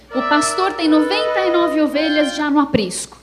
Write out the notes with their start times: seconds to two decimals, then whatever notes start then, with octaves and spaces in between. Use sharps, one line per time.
0.11 A#4 D5 E5
0.79 A4 B4
1.14 D#5
1.95 F4 G5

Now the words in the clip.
O pastor tem 99 ovelhas já no aprisco.